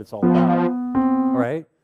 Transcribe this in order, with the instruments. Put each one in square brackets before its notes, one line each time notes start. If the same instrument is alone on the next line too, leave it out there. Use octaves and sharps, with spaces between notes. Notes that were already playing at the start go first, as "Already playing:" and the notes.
[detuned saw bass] F3 [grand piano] B3
[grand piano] C4